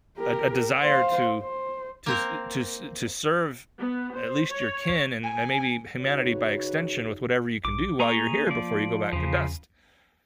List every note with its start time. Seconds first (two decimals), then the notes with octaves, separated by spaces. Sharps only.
0.18 G4 A#4
0.82 C5 F5
1.41 C5
2.06 A#3 C4 A#4
3.78 B3
4.15 C5
4.49 C#5
5.23 G#5
6.01 C#3 D#4 F#4 B4 C#5
7.65 A#1 D6
8.00 A#3 G#4 A#5 C#6
8.47 F3 D5
9.13 E2 C#3 F3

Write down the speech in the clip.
a desire to to to to serve at least your kin and maybe humanity by extension with whatever you can do while you're here before you go back to dust.